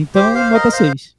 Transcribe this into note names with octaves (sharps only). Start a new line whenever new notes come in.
G4 C5
C5 F5
A#4 D#5
C5 F5